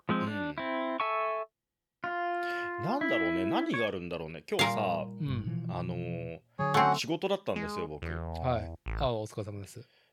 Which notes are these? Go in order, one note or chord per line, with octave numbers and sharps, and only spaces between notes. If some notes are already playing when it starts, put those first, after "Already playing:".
F3 G#3 C4
D4
C4 E4
A4 E5 G#5 A5 C#6
F4
E4
C#5
A#2 G3 A#4 F5
G#1 G2
B2 E3 F3
D3 F#3 G#4 C#5
A3 C4 C#4 F#4 F#5
G#3
E2
A1